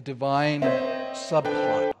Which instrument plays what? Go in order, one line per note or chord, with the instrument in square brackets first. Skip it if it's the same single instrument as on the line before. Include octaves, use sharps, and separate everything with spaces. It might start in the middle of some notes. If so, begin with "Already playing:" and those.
[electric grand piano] C4 D#5 [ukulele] C5 C#5 E5
[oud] D#3 F3 [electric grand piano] D4 B4 G5 [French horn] A4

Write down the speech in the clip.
divine subplot